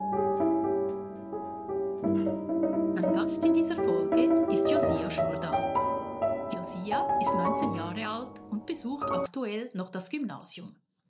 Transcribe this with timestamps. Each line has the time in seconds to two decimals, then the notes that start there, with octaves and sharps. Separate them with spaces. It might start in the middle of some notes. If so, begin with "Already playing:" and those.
Already playing: G2 G#5
0.12 G4
0.17 G#4
0.40 E4
0.63 G4
1.33 G#4
1.68 G4
2.02 G2 D#3 E4
2.26 D#4
2.49 E4
2.63 D#4
2.73 E4
3.03 D#4
3.08 E4
3.43 E4
3.78 G4
4.12 E4
4.30 E4
4.43 E4
4.48 G4
4.65 D#5
4.75 E5
4.82 E2 D#3 D#5
5.18 E5
5.53 G5
5.75 B5
6.22 E5
6.91 G#5
7.09 G#5
7.26 B5
7.45 C#6
7.61 G#2 D#3
9.02 D#6
9.11 C#6